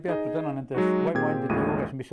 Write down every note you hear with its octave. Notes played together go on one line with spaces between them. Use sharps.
D#4 G#4 D#5
F#3 G#3 D#4 F#4
A#2 C4 G4 G#4 G5 G#6
A1 D#2 A2 G#3 F4 D#7